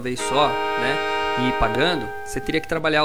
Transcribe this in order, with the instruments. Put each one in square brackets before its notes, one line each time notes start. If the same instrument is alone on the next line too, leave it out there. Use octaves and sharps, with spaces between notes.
[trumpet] D#4 [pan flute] G#4 [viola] A#4 [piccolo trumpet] G5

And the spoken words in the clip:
vez só, né? E ir pagando, você teria que trabalhar